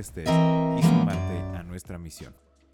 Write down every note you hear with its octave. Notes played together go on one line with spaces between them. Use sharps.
E3 C4 A#4 D#5 E5
E3 F3 G#3 A#3 B3 C#4
F#2 D5